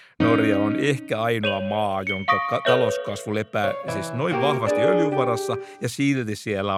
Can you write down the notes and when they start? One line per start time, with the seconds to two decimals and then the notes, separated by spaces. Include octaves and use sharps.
0.20 C#4 D#4
1.43 C#5 D#7 F7 F#7
2.07 C#7 G7
2.28 F5 C#6 D#6 A#6 D7
2.65 A4 B4 C#5 E5
3.63 C#5 F5
3.88 E3 E5
4.31 A#3 F#4 G4 A#4
4.67 D4 G#4 B4
5.12 G4